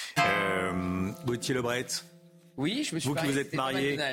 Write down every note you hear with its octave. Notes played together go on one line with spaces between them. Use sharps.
E3 F3 E4 C5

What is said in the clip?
Euh, Gauthier Lebret. Oui, je me suis Vous qui vous êtes marié.